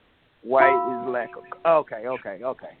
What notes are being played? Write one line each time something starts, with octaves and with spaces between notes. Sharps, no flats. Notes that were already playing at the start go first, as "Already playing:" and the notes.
F#4 F5 B5 E6